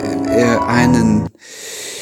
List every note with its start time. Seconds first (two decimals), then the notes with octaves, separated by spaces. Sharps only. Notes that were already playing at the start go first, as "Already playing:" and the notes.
Already playing: G#2 G3 C#4 E4
0.26 E5
0.43 C#6
0.56 B5
0.69 E2 C#3 E3 A#5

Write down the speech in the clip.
äh, einen